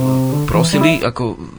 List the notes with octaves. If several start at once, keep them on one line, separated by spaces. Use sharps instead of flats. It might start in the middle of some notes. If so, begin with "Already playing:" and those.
Already playing: C3
D3
E3
G3
E4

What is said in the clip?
prosili, ako